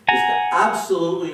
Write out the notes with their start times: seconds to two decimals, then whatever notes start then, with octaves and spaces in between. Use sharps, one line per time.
0.08 F#5 G#5 A#5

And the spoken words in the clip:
is to absolutely